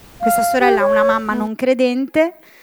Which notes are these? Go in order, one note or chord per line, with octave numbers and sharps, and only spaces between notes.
F5
G4
C#5
B3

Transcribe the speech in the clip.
Questa sorella ha una mamma non credente